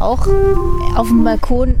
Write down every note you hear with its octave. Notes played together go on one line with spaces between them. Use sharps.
G4
F4
D#4